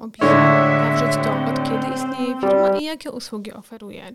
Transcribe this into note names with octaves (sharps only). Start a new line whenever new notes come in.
A2 D3 G#3 C#5 E5
C4
G3